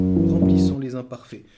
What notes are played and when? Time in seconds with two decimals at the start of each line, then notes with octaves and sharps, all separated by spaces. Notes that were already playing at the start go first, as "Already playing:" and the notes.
Already playing: F#2
0.16 E3
0.42 F#2